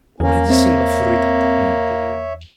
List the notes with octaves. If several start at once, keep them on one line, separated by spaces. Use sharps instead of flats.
E2 A#3 C#4
C4 C#5 E5